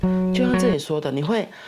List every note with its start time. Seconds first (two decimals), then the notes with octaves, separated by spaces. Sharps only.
0.03 F#3
0.54 F#3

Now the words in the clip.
就像这里说的，你会